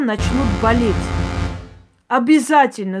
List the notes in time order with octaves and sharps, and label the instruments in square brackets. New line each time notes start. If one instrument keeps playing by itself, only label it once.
[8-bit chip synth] A1 F2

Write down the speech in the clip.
начнут болеть. Обязательно